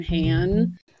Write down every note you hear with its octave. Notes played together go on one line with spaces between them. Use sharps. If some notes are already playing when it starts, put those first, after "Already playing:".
F3
C3
D#3
F3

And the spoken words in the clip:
hand.